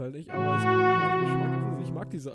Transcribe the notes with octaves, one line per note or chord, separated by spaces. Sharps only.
A2 E3 F#4
C3 E3